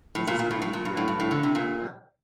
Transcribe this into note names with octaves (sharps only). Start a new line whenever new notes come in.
A2
A#2
A#2
A2
A2
A#2
G2
A2
G2
A2
D3
C3
A#2